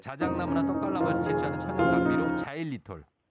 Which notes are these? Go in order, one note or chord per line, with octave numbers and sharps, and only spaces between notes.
F1 F2 D#3 D#4
C#4
D#4
F1 F2 D#3 F4
G#4
D#2 C#3 F3 F4
D#4